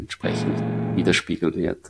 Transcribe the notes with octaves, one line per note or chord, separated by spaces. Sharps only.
A#2 E3 G#3 A3 D4